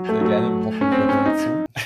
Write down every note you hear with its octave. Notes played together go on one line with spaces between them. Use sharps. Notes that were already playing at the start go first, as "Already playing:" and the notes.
Already playing: F#3
A3
F#3
A3
C#4
C4
C#4
D#4